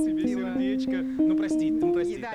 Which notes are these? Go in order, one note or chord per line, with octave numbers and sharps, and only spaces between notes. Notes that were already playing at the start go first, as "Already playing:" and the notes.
Already playing: D#4
B3
C4
C4
D#4
D#4
F4